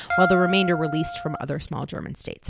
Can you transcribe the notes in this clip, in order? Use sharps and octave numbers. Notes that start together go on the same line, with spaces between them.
F5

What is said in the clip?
while the remainder released from other small German states.